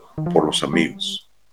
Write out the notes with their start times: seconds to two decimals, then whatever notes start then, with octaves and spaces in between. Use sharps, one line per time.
0.18 D#3
0.26 F3
0.73 G3